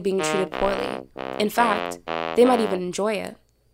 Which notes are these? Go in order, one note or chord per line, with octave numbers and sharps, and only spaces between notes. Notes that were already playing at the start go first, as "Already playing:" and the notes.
D#3
C2
C2
F2
E2
G2